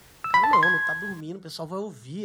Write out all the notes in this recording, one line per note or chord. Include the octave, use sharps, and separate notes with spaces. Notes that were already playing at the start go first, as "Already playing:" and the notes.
E6
B5
A5
C6
G#6